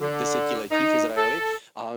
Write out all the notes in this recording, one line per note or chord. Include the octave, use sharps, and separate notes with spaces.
D3
D#4
A4